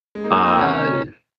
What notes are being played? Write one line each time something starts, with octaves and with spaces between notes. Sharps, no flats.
G#3
A#3 D#4
A#3
A#3
C3 C#4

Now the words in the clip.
uh